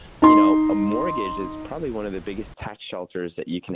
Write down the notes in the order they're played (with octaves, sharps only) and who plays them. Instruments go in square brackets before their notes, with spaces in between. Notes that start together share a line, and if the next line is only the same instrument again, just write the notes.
[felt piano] D#4 C6